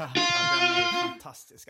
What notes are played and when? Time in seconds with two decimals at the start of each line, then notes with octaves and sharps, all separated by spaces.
0.17 F4